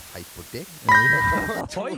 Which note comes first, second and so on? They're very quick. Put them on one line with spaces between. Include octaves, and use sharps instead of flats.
B5 A#6 G6